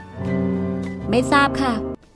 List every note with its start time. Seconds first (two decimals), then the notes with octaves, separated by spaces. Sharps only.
0.14 F#2 C3
0.99 D#2 C3